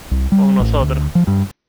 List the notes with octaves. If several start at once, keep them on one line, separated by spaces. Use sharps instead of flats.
C2
G3
A1
D2
F3
G2